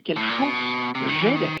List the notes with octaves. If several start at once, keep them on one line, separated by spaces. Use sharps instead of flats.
A2
A#2
B2
C3
D#3
E3
D#3